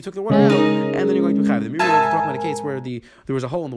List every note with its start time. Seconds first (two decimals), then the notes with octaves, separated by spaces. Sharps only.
0.30 C#3 G#3 C#4
0.49 D#4 A#4
1.79 G#2 A#4 E5 G#5 A5